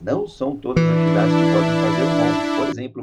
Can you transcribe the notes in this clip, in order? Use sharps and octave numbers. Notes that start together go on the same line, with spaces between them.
E3 D4 E4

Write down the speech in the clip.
não são todas as atividades que podem fazer o home. Por exemplo,